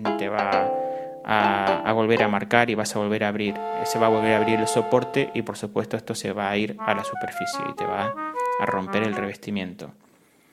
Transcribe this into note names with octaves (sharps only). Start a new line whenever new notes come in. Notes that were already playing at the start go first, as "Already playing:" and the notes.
E4 F4 G#4
C5 D#5 G5
D3 E3 C4
E4 F4 A5
E3 G3 D4
G#4 C5
A4 F5
A3
C#5
F#5
F5
C#4
G#4
C#5
D#4
B4
B4
G3
F#4